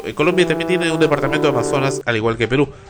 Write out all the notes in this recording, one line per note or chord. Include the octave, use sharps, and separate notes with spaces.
F#4
E3 G4
D3 G4
E4
F#4
G4
A4
G4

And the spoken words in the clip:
Colombia también tiene un departamento de Amazonas, al igual que Perú,